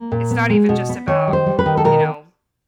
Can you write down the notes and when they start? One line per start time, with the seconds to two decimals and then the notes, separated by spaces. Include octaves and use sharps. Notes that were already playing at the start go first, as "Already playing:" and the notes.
Already playing: A#3
0.12 A#2
0.31 B3
0.50 G#3
0.69 B2
0.89 B3
1.07 D#3 C#5
1.28 G3
1.33 C5
1.46 G3
1.59 B4
1.66 D#3
1.77 A4
1.85 B2 A#4